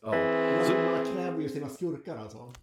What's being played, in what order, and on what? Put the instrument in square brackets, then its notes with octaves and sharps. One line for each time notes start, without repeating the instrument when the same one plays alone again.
[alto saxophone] E3 [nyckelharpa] C4 G#4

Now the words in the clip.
Ja. De här Så, filmerna kräver ju sina skurkar alltså.